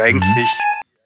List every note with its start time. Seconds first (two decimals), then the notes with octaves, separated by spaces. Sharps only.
0.22 A5
0.60 G#5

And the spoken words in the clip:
eigentlich, mhm.